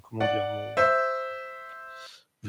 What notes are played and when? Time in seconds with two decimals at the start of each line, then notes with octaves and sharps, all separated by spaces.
0.20 D5 F#5
0.77 C5 E5